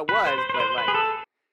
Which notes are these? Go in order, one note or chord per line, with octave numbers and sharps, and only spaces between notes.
B4
C5
C5
C5
B4
C5
B4
G#4
A4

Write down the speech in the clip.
was, but like,